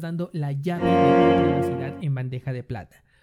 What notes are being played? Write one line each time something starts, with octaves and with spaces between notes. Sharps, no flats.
F#2 F3 A#3 C#4